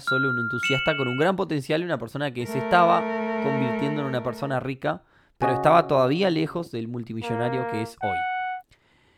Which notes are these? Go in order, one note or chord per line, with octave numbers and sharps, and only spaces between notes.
F6
C#7 E7 F#7
A3 A#4
C#3 F#4 D#5 G#5
A#3
F#5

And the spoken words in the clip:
solo un entusiasta con un gran potencial y una persona que se estaba convirtiendo en una persona rica, pero estaba todavía lejos del multimillonario que es hoy.